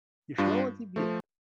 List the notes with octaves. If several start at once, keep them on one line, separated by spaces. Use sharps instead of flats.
G2 G3 D4 F4
F3 A3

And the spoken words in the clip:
je schlauer sie wird,